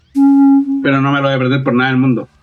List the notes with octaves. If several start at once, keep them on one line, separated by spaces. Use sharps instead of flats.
C#4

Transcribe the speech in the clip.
Pero no me lo voy a perder por nada del mundo.